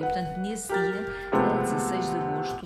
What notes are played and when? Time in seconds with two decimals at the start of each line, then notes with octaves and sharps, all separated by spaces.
0.01 B4 F#5
0.69 G4 A#4 A6
1.32 C3 F3 G#3 A3 B3 C4